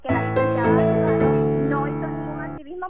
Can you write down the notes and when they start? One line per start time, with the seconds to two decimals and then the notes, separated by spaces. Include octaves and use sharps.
0.09 A1 A2 E3 E5
0.36 C5
0.64 A1 A2 E3 A4
0.78 E4
0.93 A4
1.07 A4
1.20 D2 D3 A4